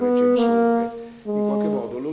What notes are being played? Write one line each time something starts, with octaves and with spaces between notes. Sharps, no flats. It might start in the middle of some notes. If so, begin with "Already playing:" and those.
Already playing: B3
A#3
G#3